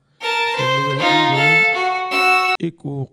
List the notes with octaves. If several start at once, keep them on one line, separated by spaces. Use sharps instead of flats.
A#4 A5
C5
D#4 F4
A4 F5
F#4
F#4 E6